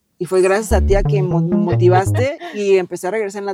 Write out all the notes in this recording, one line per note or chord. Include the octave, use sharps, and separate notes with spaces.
D2
D1
D3
E3
G#3
A#2
G#2